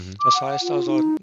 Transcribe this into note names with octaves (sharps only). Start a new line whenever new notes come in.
D6
F#5
F4
D#4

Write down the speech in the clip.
mhm. Das heißt also,